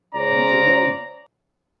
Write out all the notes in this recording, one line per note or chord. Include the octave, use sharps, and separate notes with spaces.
C#2 C#3 C#4 C5 D5 A#5